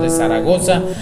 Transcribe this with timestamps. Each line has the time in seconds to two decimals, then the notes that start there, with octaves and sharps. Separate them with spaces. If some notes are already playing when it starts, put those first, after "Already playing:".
Already playing: E3
0.61 F#3